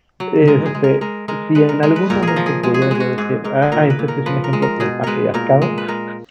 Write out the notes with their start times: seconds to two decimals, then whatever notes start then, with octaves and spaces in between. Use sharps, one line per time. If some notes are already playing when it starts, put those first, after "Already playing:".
0.20 F#3
0.47 G#3 A#4
0.66 G#4
0.75 G#3
0.84 A#4
1.01 G#3 A#4
1.28 G#3 A#4
1.55 G#3 B4
1.69 A#4
1.83 G#3 A#4
1.96 B4
2.10 A#2 A#4
2.23 G#4 A#4
2.36 F3
2.46 G#4
2.63 G#3 G#4
2.74 G#4
2.82 F#4
2.91 G#3 G#4
3.00 F#4
3.18 G#2 G#4
3.44 G#2 A#4
3.62 G#4
3.72 A#2 A#4
3.90 B4
3.99 A#2
4.08 A#4
4.26 F3 B4
4.44 A#4
4.53 G#3
4.62 A#4
4.80 B2 G#4
5.03 G#3 A#4 B4
5.34 A#2 A#4
5.62 G#3
5.78 B4
5.88 G#3 A#4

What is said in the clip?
Este, si en algún momento pudiera yo decir, ah, este sí es un ejemplo del patriarcado,